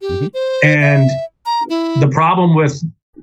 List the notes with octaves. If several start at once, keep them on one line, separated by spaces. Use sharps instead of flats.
G4
C5
E5
A#5
E4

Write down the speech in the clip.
Mhm. And the problem with